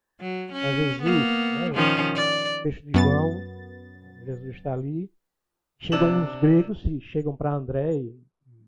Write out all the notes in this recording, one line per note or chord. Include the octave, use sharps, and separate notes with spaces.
F#3
C#4
A#3 B3
D#3 F3 C#4
D5
F#2 B3 A6
C3 D4 E7 F#7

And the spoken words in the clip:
a Jesus. Né, no texto de João, Jesus está ali. Chegam uns gregos e chegam para André e